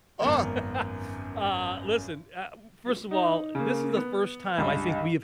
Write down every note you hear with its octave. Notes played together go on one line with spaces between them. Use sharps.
G#1 F#2 B3 A#4
D#4
C#3 A#3
B3
C#2 G2